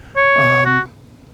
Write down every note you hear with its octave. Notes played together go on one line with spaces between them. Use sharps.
C#5
F#4